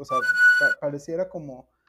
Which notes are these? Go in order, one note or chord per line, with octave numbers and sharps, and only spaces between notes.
D6
F#6
F#6